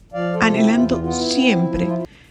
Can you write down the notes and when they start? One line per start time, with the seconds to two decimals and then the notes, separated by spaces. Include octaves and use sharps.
0.14 F3 D5 F5
0.33 F4 A4
0.44 C3
0.54 E4 G4
0.73 E2 F4
0.89 F4
1.03 B3 F4
1.19 E4
1.33 C4
1.63 F3
1.87 F4